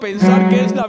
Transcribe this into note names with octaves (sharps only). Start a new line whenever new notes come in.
F#3 G#3